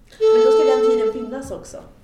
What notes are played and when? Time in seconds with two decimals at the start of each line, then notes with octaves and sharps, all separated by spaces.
0.21 A4